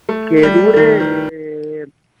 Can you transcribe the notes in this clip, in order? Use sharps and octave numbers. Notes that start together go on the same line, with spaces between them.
A3
G3
D#3
D#3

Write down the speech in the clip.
que dure